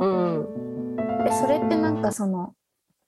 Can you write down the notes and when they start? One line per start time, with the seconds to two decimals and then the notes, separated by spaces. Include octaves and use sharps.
0.13 A3 D5
0.34 A3
0.55 B2
0.77 B2
0.98 A3 E5
1.09 F5
1.19 A3 F5
1.30 A5
1.40 B2 A5
1.62 A3
1.83 A2